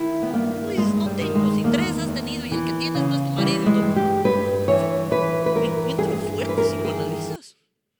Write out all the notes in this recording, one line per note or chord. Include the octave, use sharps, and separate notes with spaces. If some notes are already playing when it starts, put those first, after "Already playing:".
Already playing: D#3 E4
B3
G2 A#3
G2 G#3
G3
D#3
G#3
E2 A#3
E2
E3
C#3
E3 G3
G#3
G2
G4
G2 B4
E3 C#5
E3 B4
B4
G2 A#4
G2 G#4
G4
G#4
E3 A#4
B4
A#4
D#3 G#4